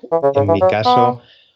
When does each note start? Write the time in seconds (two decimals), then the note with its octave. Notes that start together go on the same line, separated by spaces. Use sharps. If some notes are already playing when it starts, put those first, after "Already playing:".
0.12 E3
0.23 C#3
0.36 C#3
0.49 E3
0.61 F#3
0.85 B3